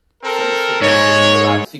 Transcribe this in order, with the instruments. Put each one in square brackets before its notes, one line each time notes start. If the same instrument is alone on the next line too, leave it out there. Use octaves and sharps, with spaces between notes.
[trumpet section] C4 A4 A#4
[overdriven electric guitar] G#2 [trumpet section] C#5